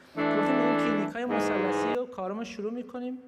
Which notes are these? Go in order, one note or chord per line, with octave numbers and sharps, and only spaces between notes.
E3 A3 D4
G#2 E3 G#3